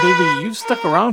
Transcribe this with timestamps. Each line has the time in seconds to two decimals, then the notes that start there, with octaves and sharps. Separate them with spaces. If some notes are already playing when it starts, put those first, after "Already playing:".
Already playing: B4
0.63 A#4